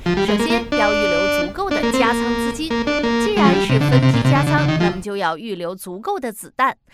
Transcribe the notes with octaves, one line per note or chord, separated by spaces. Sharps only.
F3
G3
G#3
A#3
A#3
D4
D4
A#3
C4
A#3
A#3
D4
A#3
G#3
F3
G3
C3
D3
C3
C3
A#2
C3
D3
D3
D3
D#3
F3